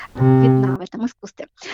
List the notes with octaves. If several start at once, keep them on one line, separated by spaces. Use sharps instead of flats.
C3